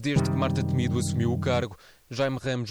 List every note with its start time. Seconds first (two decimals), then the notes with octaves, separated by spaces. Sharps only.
0.16 F#2 C3 D#3 G3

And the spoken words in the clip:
desde que Marta Temido assumiu o cargo, Jaime Ramos